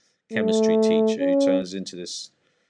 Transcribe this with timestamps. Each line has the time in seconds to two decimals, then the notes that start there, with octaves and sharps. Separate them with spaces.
0.33 A3
1.19 C#4